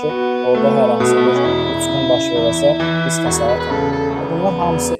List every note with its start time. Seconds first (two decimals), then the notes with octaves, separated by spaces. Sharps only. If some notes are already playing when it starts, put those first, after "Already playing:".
Already playing: B3
0.09 F#4
0.54 A3
1.00 B2
1.17 A3
1.27 B3
1.35 C#4
1.45 E1 E4
1.90 C#3
2.35 E2
2.80 E3
3.26 E1 F#4
3.48 B4
3.60 B4
3.71 C#3 A4
3.92 A4
4.10 A3
4.15 E2 B3
4.61 E1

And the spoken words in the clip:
ki, orada hər hansı bir uçqun baş verərsə, biz xəsarət almayaq. Və bunlar hamısı